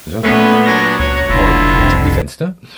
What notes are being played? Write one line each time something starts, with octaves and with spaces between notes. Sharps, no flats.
A#2 A3 B3 C#4 B4
F#3 D4 G#6 A#6
C#2 F#4 C#5
F1 B2 D3 E4 F4
C2 F2 C3